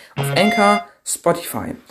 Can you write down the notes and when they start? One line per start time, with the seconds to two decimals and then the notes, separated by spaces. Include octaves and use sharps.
0.18 C#3
0.37 F5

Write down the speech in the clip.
auf Anchor, Spotify.